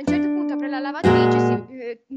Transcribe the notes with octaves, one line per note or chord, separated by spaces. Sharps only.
D4
A#2 G#3 F#4 G#4